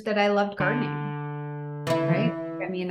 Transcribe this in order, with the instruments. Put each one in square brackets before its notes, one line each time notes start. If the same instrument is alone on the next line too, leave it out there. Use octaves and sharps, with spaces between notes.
[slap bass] D3
[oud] E3 E4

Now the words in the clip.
that i loved gardening mm-hmm. right i mean